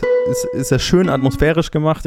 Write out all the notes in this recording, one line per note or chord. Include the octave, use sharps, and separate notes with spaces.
B4
C#4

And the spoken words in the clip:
ist, ist er schön atmosphärisch gemacht.